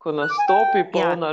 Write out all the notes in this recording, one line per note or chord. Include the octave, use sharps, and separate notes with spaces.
F#6
D6
G#5
G5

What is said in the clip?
ko nastopi polna ja.